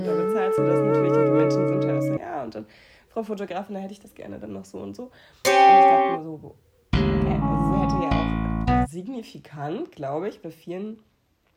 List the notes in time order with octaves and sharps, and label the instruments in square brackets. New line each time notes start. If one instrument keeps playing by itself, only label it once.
[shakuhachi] A4
[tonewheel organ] C#3 D#4 C#5
[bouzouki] C4 C#4 G4
[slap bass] A1 D3 G#3 [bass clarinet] D#2
[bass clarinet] C#4
[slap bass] A1
[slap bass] B1 [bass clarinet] B3